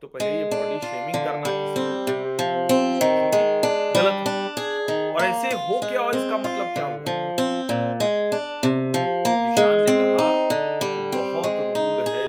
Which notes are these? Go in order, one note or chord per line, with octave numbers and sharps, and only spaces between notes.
G#3
D4
F4
D3
G3
C4
C3
F3
C4
D#3
G#3
D4
G3
D4
G#4
D#3
A#3
F4
G#3
C4
F4
D3
F3
C4
A#2
G#3
D4
C3
F3
A#3
G#3
C4
D#4
D3
G3
C4
G#3
D#4
G#4